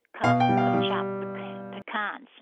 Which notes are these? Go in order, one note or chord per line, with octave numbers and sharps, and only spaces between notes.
B2 F5
G5
G3
F5
G3